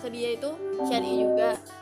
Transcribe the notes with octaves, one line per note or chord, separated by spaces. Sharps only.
G4
C4 D5 F#5 A5
F#4
D#5
A#4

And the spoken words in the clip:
ke dia itu syari juga